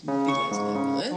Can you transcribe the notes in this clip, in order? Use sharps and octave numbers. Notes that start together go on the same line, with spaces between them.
C#3
C#6
G#2
C#3